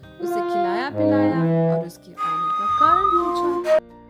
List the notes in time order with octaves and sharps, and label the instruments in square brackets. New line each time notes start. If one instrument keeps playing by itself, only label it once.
[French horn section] F4
G#2
E3
[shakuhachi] D#6
[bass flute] F4
[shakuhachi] D#5